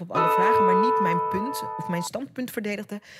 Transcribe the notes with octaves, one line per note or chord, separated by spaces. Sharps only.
A4 B4 D#5